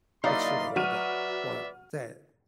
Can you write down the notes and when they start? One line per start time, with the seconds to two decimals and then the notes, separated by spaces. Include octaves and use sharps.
0.24 F#3 A#3 D#4 E4 D5 D#5 F5 C6
0.76 F#3 F#4 B4 D5 E5 F6 D#7